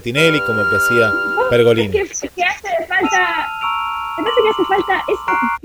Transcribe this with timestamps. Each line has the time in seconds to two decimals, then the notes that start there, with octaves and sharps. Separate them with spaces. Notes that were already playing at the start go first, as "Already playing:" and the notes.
0.17 G2 F6
3.03 A5 E6 F6 D#7 F7
3.34 F6
3.61 A#5 C#6 E6 D7 F7
4.27 C6 D6 F#7
5.28 A#5 C#6 F6 F#6 C7 D7